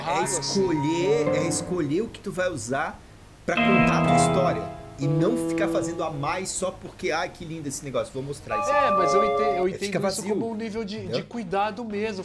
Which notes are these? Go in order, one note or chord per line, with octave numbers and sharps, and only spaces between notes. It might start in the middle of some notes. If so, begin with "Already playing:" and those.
C#3 A#5
D3 C#5
F2 G#2 E3 A#4 C5
E2 A#3 E4 C5 D#5 E5
C3 G#4 F5
E3
D5 G#5 D6
C#3 F5